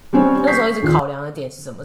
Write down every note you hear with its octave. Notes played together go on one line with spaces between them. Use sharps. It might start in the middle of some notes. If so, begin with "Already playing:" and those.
G3 C4 C#4 C5 C#5
C#6 G6 B6 C7
D#2 A#2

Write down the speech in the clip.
那时候一直考量的点是什么？